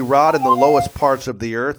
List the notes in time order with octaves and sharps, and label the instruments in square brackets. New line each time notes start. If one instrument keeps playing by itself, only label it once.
[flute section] A#5
G#5
G5
C6
F5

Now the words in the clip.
wrought in the lowest parts of the earth.